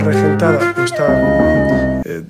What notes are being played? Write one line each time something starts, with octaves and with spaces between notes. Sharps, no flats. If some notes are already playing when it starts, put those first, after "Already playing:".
Already playing: G#2
G4
F4
F4
F4
F5
D#5
C2 C3
C#2 C#3
F3
D#2 D#3
C#2 C#3
C2 C3